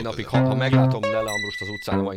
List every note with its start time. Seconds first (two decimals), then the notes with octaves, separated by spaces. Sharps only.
0.34 C3
0.73 C3
1.03 C#5
1.28 B6
1.92 G2